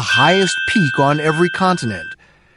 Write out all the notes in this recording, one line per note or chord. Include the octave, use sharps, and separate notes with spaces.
F#6 G6 E7 G7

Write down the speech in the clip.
highest peak on every continent.